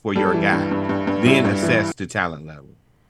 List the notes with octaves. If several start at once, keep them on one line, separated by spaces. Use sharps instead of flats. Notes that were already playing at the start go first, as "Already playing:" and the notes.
G3 A4
E3
G2
G2
G2
G2
G3 E4
G2
E3